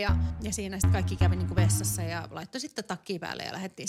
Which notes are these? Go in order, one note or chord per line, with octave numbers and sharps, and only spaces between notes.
E2
F#2
F#2
G#2